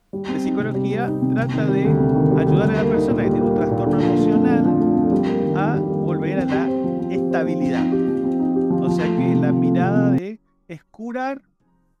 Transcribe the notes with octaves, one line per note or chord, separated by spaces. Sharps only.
G3
C4
D#4
C3
G3
C4
D#4
C3
C3
D#3
G3
D2
C3
D#3
G3
D2
G3
A#3
D#4
A#2
G3
A#3
D#4
A#2
D3
F3
A3
F2
D3
F3
A3
F2
G3
A#3
D#3
D#3
G3
A#3
D#3
D#3
C4
G4
C5
F3
C4
G4
C5
F3
C4
D#4
G4
F3
C4
D#4
G4
F3
F3
A3
C3
C3
F3
A3
C3
C3